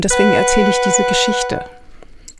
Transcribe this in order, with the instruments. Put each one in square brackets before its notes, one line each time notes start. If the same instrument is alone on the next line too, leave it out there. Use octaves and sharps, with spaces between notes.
[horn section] B4 F#5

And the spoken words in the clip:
Deswegen erzähle ich diese Geschichte.